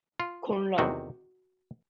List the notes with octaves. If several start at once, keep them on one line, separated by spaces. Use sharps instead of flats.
F4
E2 C3 D#3 F#4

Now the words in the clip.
混乱